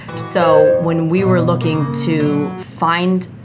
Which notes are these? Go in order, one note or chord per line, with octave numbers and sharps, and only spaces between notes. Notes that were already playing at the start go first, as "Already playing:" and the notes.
E3 F#4
F2 C5 C#5
F#2 B2
C#3 A#3
F#3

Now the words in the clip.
So when we were looking to find